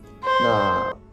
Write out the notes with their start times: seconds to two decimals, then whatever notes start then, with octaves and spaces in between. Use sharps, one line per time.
0.24 C5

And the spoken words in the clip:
那。